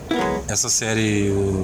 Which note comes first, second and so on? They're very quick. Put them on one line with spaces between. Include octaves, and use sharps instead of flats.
E4 B3 A#4 F#3 G#3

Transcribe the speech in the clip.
Essa série